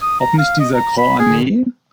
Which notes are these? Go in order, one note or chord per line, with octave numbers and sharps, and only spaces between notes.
D#6
A#5
F5
D#5
A#5
B5
G#4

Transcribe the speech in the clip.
ob nicht dieser Grand Année